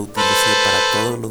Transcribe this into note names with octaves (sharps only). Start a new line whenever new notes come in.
A4 B4 C5